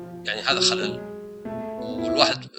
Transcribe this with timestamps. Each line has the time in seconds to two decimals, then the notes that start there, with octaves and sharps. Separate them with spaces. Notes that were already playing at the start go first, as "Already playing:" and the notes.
Already playing: F3
0.51 F#3
0.83 G#3
1.45 A3
1.78 B3
1.88 C4
1.98 E4
2.10 E4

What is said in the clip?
يعني هذا خلل. والواحد